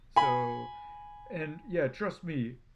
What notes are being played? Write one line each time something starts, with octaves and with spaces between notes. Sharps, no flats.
G#5 B5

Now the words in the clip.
So, and yeah, trust me,